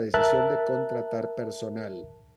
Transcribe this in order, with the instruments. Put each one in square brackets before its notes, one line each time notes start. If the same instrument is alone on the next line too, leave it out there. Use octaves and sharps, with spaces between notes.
[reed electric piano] A#4 E5 A5 F#6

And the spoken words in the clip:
decisión de contratar personal.